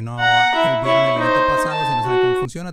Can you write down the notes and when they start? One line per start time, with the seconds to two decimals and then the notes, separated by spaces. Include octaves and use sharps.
0.19 F#5 A#5
0.55 E4
0.84 E4 C#5
1.18 D#4 C5
1.70 A5
2.04 F#4